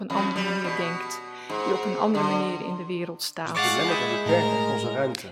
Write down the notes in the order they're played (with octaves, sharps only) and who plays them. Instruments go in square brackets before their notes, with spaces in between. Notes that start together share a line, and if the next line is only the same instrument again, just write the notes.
[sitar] F2
G3
B2
G#2
D3
[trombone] G#3 [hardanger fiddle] F5 F#5 [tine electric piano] C#6 D6 A6
[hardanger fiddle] E4 [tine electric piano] D#6 G6
[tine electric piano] A2 [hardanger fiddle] A#4